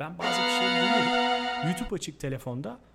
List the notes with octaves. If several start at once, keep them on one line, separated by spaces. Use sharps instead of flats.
B3 F5 F#5 A#5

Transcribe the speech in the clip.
Ben bazı kişileri görüyorum. YouTube açık telefonda